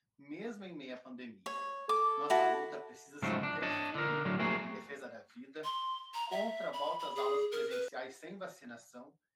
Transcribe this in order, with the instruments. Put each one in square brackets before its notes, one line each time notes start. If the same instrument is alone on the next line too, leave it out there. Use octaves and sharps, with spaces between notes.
[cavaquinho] C#5
[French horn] A4 [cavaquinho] D6
[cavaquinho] E4 F#4 A5
[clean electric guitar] G#2 C#3 F3 F#3 A3 C4
D4
D4 C#5 D#5 A5
D3 A#4
A2 D3 F#3
A3 A#3 C4 F#4 G#4
[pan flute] C6
A#5
E5
B5
B5
G#4
A#4
B4